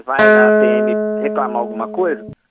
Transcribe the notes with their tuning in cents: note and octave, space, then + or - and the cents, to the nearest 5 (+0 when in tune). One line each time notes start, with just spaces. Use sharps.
G#3 +40